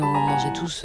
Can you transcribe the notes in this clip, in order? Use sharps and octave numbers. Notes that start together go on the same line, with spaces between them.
G3 A5 B5
G#5 A#5
A#3
F#5 G#5
E3